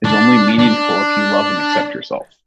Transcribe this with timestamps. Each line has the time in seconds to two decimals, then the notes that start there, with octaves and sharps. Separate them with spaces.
0.05 D4
0.59 D4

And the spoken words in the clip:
is only meaningful if you love and accept yourself.